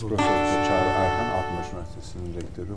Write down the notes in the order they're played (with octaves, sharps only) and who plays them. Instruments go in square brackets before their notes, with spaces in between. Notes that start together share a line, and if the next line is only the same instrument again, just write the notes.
[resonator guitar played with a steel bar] D4 [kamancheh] F#4 A4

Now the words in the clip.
Profesör Doktor Çağrı Erhan, Altınbaş Üniversitesi'nin rektörü.